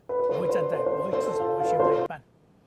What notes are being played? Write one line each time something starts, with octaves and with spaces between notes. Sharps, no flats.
B4
B4
C5
B4
C5
D5
C5
C5
D5
C5
A4
F4
F4
B4
A4
C5